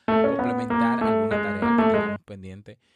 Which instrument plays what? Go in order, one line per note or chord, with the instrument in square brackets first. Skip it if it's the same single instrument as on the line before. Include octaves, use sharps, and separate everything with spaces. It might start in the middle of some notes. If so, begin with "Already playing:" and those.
[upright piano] A3
C#4
B3
A#3
A3
G#3
A#3
A3
G#3